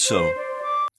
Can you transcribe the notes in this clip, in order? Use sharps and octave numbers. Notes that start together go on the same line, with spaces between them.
C5
D5
D6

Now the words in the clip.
so,